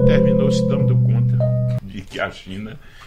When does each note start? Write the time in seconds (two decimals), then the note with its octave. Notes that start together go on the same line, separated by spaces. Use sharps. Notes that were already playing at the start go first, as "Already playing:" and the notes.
Already playing: C3 F3 G#3 B4 C5
0.81 B2 G3
1.40 D#5